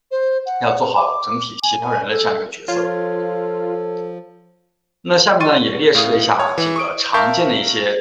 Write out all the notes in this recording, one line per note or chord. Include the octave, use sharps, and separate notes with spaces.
C5
F#5
D6
G#5
A4
F3 F4 A4 C#5 G#6
C6 C#6 A6 D#7
A2 F5 D#6
C#5
E3
C#6 D#6 D7
A#4 E5 F5 A5 C#6 G6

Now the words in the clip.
要做好整体协调人的这样一个角色。那下面呢也列示了一下这个常见的一些